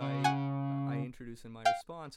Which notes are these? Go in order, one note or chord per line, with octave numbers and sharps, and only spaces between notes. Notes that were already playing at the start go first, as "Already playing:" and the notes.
Already playing: C#3
F#5 G#5
F5 G5